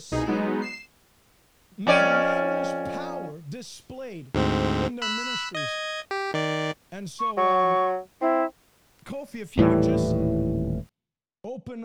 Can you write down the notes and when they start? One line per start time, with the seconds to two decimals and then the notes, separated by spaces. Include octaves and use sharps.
0.12 C2 B2 D#4 G#4
0.27 F#3 G#3 B3 D#4
0.62 C7 E7
1.87 F2 C#4 D5
4.35 D2 G#2 C4
5.02 B5 E6 F#6
5.55 D#5 G#6
6.11 G4
6.34 D#3 D5
7.20 C#6
7.37 F#3 C#6
8.21 C4 E4
9.58 D#1 A2 E3 G3